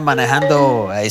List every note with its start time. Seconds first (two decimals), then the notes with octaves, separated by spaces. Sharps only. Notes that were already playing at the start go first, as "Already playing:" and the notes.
0.11 A#4
0.29 G#5
0.42 C#5
0.57 D4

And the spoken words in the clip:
manejando al